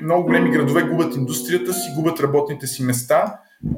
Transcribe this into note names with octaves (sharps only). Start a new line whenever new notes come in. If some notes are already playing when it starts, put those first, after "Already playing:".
B3 C#4 F#4 A#4 B4
F5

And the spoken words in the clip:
много големи градове губят индустрията си, губят работните си места